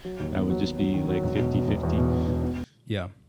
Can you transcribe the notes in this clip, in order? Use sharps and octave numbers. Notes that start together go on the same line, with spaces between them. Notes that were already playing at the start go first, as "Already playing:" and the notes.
F#3
D#2
B3
F#3
F#3
F#3
D#3
F#3
E1
B2
E1
E1
E2
B2
B2
B2
B3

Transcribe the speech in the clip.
That would just be like 50-50. Yeah,